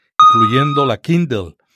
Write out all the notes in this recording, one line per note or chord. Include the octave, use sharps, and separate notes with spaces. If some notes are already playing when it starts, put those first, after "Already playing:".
D#6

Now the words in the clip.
incluyendo la Kindle,